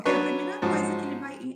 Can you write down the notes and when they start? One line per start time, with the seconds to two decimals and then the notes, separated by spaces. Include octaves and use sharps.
0.05 F#3 D4 B4 C#5
0.62 G#2 F3 F#3